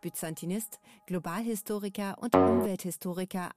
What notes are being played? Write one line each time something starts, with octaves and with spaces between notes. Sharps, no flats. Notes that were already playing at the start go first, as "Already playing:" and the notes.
F#2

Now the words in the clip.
Byzantinist, Globalhistoriker und Umwelthistoriker